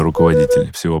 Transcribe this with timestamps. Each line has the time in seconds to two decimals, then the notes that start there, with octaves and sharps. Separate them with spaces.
0.16 B4
0.32 B4
0.48 B4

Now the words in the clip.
руководитель всего